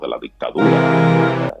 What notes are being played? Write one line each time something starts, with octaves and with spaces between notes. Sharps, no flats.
C3 E3 G#3 A#4 F5